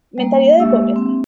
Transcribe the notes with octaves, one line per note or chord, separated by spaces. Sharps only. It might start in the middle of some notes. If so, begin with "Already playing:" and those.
G3 A#3
G#3 A#3 D4 G4 E5 E6
C4